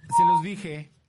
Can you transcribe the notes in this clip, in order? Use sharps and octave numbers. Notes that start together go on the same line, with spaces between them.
A#5